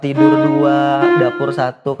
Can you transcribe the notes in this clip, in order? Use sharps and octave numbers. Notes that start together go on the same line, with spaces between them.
D#4
F4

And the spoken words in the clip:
tidur dua, dapur satu,